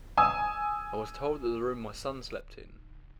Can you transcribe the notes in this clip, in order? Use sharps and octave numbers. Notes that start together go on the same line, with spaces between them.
G#5 D#6 E6